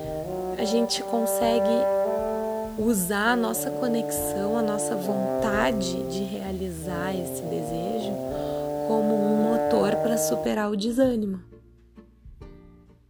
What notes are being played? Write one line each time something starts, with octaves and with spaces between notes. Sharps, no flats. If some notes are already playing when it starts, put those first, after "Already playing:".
Already playing: D#3
F#3
G3
G3
A3
F#3
D3
C3
C3
D3
C3
A#2
C3
D3
D#3